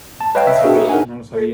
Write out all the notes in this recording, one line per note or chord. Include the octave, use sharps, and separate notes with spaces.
A5
B4 C#5 D#5 F5 G5
E5
D4 F#4 G#4 A#4
D#4
A#4 F#5 G#5